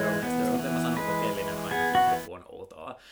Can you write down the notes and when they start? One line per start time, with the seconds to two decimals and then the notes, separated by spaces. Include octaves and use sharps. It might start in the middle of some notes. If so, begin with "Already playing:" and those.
Already playing: E3 G#3
0.23 B3
0.59 E3
0.97 G#3 B4
1.33 E3
1.71 B3 G#4
1.95 F#4
2.07 E3